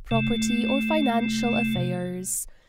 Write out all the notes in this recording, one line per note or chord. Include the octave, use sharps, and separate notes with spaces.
C3 A3